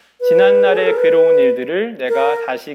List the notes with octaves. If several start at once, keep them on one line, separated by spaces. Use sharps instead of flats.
B4
G#4
A4
A#4
B4
A#4